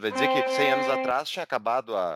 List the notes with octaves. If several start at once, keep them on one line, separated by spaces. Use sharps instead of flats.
C4
C4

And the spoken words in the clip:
Vai dizer que 100 anos atrás tinha acabado a...